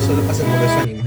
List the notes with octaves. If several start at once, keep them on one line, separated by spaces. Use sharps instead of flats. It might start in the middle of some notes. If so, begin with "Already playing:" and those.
Already playing: G#1 F#2 C#3
B2 G#3 C4 E4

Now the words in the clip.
solo pasa por desánimos.